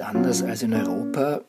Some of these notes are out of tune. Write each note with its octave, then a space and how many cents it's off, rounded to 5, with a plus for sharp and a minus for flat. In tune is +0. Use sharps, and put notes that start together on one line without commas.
F#3 +0 C#4 +5 F4 +0
A#3 +10 C#4 +35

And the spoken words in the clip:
anders als in Europa.